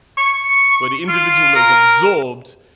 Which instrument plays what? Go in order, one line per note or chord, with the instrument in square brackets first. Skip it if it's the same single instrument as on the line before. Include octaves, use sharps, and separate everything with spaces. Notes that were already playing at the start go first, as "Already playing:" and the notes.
[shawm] C#6
F4
A#4